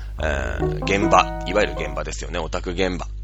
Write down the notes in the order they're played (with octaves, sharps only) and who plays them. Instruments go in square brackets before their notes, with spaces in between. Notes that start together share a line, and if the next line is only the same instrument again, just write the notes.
[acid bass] D2
[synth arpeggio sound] D#3 F#4
[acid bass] E3 [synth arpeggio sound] C4
[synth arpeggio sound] E4 [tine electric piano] D#5 F#5 A#5
[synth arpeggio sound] C5 C#6